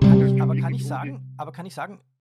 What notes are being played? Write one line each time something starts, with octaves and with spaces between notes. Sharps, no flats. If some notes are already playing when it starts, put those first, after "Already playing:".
C3 G3